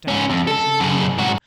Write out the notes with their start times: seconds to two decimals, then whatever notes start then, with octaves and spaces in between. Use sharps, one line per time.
0.08 G#2 C#4
0.30 F2
0.47 A4 A5
0.80 F#2 C#3
1.18 G#2 F#4